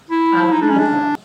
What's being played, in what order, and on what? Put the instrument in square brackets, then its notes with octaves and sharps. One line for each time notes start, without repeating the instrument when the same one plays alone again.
[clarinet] E4
D#4
D4
C#4
D4